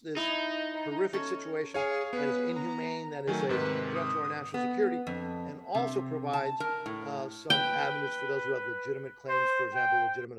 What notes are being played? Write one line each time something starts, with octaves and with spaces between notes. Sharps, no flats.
D#4 E4
C#4 A4 C#5
G#4 C#5 F5 G#5
B3 B4
A#5
D#3 F#3 A3 G#5
G#2 C3 D#3 B4
D#6
B3
F2
C3
A5
A#4
A2
B4 G5
C5
G5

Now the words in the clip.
this horrific situation that is inhumane, that is a threat to our national security, and also provides uh, some avenues for those who have legitimate claims, for example, legitimate